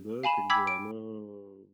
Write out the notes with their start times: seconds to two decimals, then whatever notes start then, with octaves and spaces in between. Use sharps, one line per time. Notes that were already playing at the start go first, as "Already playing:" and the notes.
0.23 F5 G#5 B5 E7
0.50 G5 B5 D6 E6 G#6 B6
0.67 D7